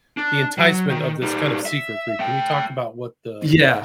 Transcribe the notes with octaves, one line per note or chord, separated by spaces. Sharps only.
D4
F#3
D#3
G3 D#4
E5
A3 G5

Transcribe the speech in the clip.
the enticement of this kind of secret group. Can you talk about what the yeah.